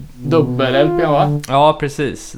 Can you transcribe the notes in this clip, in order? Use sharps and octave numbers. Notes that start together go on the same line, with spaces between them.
B2
F4
D3